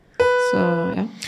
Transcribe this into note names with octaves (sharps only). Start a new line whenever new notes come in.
B4